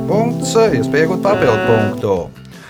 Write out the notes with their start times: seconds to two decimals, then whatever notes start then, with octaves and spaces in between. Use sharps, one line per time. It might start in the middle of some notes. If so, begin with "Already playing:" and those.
Already playing: C3 A3
0.12 E3
0.42 C4
0.73 C3
1.03 A3
1.28 E3
1.33 A2 F#3
1.64 B3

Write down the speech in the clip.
Punkts, iespējot papildu punktu.